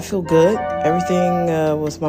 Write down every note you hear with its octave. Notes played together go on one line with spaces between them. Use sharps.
E3 C5 A#5
D5 F#5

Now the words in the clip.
feel good. Everything uh, with my